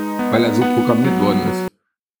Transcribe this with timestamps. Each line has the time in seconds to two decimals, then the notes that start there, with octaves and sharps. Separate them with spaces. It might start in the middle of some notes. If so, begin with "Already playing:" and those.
Already playing: G#3 D#4 B4
0.19 B3
0.61 B3 F#5
1.04 F#3
1.48 F#3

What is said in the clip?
weil er so programmiert worden ist.